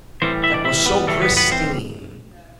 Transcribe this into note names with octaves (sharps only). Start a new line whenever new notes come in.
A2 E3 G3 C4 C5
E4 E5
D4 D5
E4 E5
B3 B4
A2 E3 G3 A3 A4
B3 B4
B3 B4
C4 C5